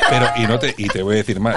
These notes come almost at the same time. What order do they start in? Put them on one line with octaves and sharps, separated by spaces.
F5 D#6 G#5